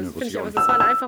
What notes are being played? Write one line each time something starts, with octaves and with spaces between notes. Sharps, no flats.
E6
E6
E6